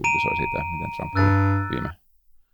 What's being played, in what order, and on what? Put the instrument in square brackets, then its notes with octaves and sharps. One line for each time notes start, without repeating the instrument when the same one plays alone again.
[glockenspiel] A#5 D7 D#7
[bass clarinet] G2 [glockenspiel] E6 F#6 A6